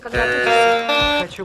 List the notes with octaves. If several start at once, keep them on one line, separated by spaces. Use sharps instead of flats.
B2
A#3
D4